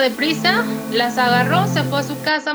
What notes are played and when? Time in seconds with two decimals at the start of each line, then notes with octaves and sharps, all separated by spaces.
0.17 D#3 A3 C4
1.17 C3 F3 A3 C4